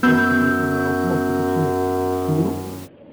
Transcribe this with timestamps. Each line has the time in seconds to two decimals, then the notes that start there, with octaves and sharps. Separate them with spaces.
0.03 F#2 B3 E6 G6